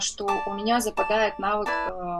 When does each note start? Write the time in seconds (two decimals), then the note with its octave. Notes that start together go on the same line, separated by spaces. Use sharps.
0.28 D5 A5 D6
0.97 D5 A5 D6
1.66 E4 B4 D5 A5